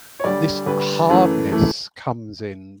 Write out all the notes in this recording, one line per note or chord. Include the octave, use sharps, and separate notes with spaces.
C#5
D2 D3 G3 D5
D2 D3 G3 B4
F#2 E3 A3
E3 A3